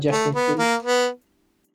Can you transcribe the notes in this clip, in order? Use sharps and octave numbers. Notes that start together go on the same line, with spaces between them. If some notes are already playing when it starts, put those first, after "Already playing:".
A3
B3
A#3
B3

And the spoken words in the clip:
Justin Fields.